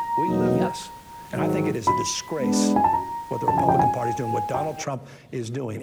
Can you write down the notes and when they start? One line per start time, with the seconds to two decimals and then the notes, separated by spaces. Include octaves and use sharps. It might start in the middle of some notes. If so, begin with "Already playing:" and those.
Already playing: A#5
0.26 E2 B2 F#3 A#3 D#4
1.34 G#2 D#3 F#3
1.87 B5
2.40 G#3 B3 D4
2.76 G#5
2.84 A5
2.93 A#5
3.48 E2 C#3 F3 A5
3.58 G#5
3.69 G5
3.79 G#5
4.54 G5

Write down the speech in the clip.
We live this. And I think it is a disgrace what the Republican Party is doing, what Donald Trump is doing.